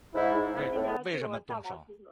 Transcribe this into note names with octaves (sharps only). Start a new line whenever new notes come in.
G#2 E4
A2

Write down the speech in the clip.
然后今天为为什么动手？